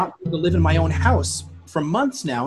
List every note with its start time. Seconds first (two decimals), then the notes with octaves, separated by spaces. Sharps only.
0.25 D3 E3
0.48 F2
0.71 D3
0.94 F2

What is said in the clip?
not been able to live in my own house for months now.